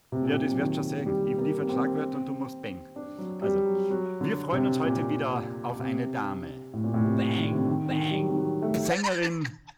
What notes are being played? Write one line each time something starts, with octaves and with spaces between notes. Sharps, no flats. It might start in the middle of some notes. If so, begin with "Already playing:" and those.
C3
A#2
C3
F#3
D#3
G3
A#3
A#3
C4
D4
F#3
G3
F#3
F#3
D3
C3
A#2
C3
A2
A#2
A2
C3
D#3
D3
C3
D3
D#3
D3
D#3
G3
F#3
D#3
F#3
A3